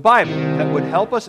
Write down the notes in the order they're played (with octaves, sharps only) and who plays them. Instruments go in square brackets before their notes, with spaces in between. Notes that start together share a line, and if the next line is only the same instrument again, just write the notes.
[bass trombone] C2 [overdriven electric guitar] D#3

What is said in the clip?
Bible that would help us